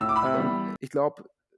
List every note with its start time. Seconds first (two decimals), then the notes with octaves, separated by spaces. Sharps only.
0.01 A2 E6
0.09 D6
0.16 B5 E6
0.34 E3 G3 B3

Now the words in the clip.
Ähm, ich glaube,